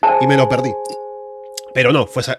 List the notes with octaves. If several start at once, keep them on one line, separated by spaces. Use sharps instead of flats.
G#4 C5 G#5 A5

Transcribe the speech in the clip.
y me lo perdí. Pero no, fue